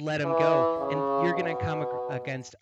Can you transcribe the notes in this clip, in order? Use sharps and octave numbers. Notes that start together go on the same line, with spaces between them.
E3
C#3
B2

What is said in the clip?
let him go and you're going to come ag- against